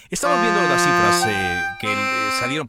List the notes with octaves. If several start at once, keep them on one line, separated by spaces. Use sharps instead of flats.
F3
G5
C4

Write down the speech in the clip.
estamos viendo las cifras eh, que eh, salieron,